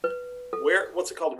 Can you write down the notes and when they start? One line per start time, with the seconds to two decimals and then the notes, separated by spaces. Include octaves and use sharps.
0.04 B4
0.53 A4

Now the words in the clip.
where what's it called?